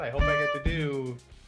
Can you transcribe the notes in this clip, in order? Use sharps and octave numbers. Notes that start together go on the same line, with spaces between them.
D3 D5
D#3